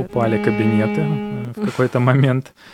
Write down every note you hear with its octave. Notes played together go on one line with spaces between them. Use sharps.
G#3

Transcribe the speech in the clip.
упали кабинеты э, в какой-то момент.